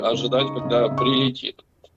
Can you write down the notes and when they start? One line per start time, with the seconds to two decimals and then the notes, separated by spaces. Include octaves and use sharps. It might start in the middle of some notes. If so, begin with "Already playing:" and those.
Already playing: G#3 D#4
0.14 C#3
0.39 D#4 C#6
0.59 D#5
0.65 C#3
0.78 E5
0.91 C#3
0.98 C#6